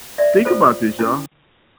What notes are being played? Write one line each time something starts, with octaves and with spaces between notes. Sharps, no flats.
D5 E5
F4 A4 C5
C#4 E4 A4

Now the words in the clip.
Think about this, y'all.